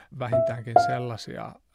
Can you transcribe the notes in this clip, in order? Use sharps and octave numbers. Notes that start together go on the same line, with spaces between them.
E5
F5